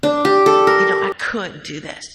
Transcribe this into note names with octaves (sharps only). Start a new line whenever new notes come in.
D4
G4
A4
A#4